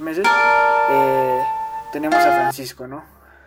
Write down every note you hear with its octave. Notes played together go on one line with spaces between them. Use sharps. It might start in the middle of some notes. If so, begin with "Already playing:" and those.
A#4 D5 A5
F4 G#4 G#5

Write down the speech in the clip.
meses, eh, tenemos a Francisco, ¿no?